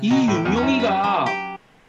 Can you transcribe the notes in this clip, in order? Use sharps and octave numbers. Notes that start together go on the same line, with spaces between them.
B2 F#3
A2
G4
E2
C#4
F#2
B4
F#3
G4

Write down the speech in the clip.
이윤용이가